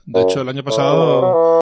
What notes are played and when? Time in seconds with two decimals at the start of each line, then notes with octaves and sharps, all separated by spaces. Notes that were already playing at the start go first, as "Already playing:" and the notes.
0.14 F#2
0.69 A2
0.80 E3
0.91 C#3
1.01 B2
1.22 F#3
1.33 E3